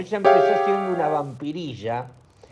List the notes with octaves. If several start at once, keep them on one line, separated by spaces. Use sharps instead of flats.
G4 G#4 C#5 E5 F5 G5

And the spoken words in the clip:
Ella empezó siendo una vampirilla